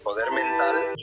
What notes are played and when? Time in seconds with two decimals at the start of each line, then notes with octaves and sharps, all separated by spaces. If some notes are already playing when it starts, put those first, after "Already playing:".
0.22 A#5
0.29 E4 G4 B4 A5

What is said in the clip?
poder mental